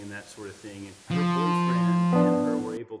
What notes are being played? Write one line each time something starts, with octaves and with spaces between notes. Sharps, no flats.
F3
B3 D4